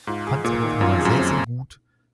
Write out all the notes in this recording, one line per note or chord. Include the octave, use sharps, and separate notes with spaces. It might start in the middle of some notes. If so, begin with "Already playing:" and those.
G#2 F4
G#4
A#2 A#3
D#3
F#2 F4
F2
G#4
F#2
C4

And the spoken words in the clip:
Fand es aber auch nochmal sehr, sehr gut,